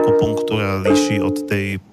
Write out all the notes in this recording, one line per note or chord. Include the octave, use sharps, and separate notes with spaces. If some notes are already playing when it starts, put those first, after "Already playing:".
Already playing: D4 F4 A#4 D#5 A#5
D4 A4 C5